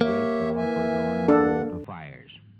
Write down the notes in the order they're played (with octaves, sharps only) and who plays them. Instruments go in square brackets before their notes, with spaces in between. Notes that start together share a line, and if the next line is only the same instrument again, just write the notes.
[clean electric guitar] A#3 [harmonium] G4 C#5 E5
[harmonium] E3 E5 G#5
[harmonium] G2 F#5 [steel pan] D4 A4